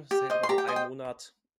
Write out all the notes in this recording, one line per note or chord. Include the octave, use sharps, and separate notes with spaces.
G4
C5 D#5
C6
G4 A#5
G5
C5 D#5 G#5
G5